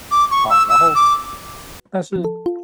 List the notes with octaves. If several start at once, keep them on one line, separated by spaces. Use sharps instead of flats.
D6
C#6
E6
E6
D6